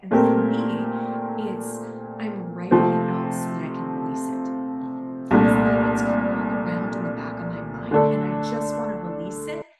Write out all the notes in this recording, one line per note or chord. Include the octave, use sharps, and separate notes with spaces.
A#2 A3 C4 G4 A#4
C3 F3 A3 C4
C2 A#2 A3 D4
D3 A3 D4 A4